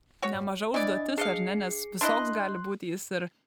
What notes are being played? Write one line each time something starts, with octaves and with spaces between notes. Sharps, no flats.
F#4 C#5
E3 D4 D5 D#5
D4 G#4 D#5 F5 C7 C#7
D4 E4 D#5 C6 F#6